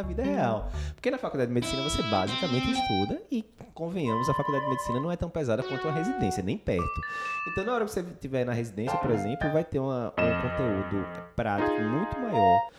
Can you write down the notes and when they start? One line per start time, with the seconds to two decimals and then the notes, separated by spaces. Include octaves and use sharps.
0.04 C#2
0.24 G3
0.60 G1
0.74 D2
1.63 E4
2.28 C4
2.76 G5
4.05 D5 B5 C6
5.62 F#4
6.79 D6
7.03 A6
7.25 E7
8.87 C5 D5 F5 G5 A5 C6
9.01 G1 D2 G#2
9.14 F5
9.41 D#5 G5 G6 A6
10.17 F2 D#5 E7
11.58 D#4 F4 G#4
12.34 F5 A#5